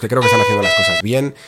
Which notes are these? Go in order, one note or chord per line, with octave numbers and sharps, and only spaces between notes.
B4
E5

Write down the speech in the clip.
que creo que están haciendo las cosas bien